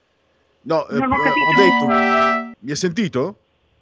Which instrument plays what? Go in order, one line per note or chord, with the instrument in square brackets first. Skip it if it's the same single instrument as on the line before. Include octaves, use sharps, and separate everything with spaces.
[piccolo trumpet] B5
[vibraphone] A#3 D5 F#5
[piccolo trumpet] G4 [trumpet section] E5